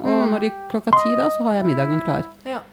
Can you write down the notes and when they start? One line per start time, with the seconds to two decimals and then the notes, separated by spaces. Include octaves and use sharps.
0.14 G4
0.93 D#5 C6
1.57 E4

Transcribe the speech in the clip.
Og Mm. når de klokka ti da, så har jeg middagen klar. Ja.